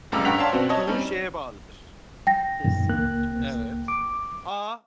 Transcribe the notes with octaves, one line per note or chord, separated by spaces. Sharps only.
F1 C#2 G3 A#5 D6 E6
G2 F#5 G5 A#5 B6 F7
C#5 D5 F5 G5 A5 C6
B2 C4 F#4
C#5 D#5 A5
G3 C4 C#4 D#4
G5 A#6
F#2 A#2 D#3
C#2 A#3 F#6
D6